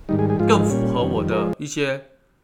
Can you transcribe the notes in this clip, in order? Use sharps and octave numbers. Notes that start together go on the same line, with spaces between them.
G#2 D#3 G3 D#4
G#4
G#4
G#2 F3 G#3 F4
D#4
A#2 G3 C#4
F2 D#3 G3
F3 G#3 A#4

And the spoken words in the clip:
更符合我的一些